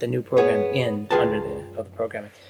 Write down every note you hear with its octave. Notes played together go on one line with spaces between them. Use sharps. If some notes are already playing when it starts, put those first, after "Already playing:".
B3 G#4 C#5
C#2 F4 G#4 B4 G5 A5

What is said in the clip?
the new program in under the of the programming,